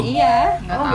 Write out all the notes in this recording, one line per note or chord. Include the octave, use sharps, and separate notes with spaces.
F5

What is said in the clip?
Iya. Nggak Oh, tahu.